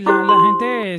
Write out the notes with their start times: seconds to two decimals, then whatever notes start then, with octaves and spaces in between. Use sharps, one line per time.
0.06 E4 G4 C5 D6
0.29 C6